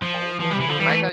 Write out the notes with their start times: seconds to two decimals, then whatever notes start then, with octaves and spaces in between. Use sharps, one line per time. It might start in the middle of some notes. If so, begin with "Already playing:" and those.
0.03 F3
0.40 E3 F3
0.51 C3 G3
0.60 E3
0.66 D3 F3
0.79 E3 G3
0.89 A3